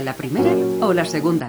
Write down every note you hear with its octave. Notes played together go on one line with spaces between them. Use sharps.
A#2 F#3 C#4 F#4 A#4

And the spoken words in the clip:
la primera o la segunda